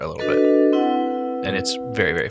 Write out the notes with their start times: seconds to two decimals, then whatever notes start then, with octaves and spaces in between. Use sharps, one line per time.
0.18 D4 F#4 A4 B4 D#5
0.73 C4 E4 B4 F#5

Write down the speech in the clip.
a little bit, and it's very very